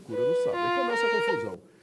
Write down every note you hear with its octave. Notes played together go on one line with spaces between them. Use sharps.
B4
F4
A#4